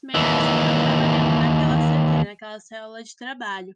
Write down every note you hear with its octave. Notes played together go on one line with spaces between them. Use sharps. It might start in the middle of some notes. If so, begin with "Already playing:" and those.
D#2 E3